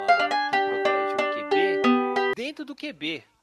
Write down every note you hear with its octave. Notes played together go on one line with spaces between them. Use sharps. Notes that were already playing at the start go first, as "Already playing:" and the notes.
Already playing: G4
F5
D4
G#5
G4
D4
D4
G4
B3
G4